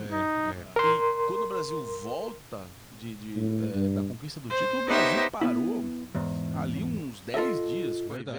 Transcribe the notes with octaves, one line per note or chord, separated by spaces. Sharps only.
D#4
A#4 C6
A2
G2
C5
B3 D#4 G4 C5 C#5 E5
B3 E4
E2 G#2
F4 A4 D#5 E5